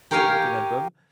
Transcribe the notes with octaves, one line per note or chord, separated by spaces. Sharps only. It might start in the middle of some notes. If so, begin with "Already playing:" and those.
G4 A#4 C#5 F5 G5 G#5